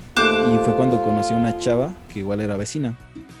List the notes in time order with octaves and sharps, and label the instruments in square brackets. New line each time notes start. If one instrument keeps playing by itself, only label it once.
[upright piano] D#2 A3 [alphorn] F4 [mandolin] C5 D6 F#6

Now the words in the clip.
y fue cuando conocí a una chava que igual era vecina.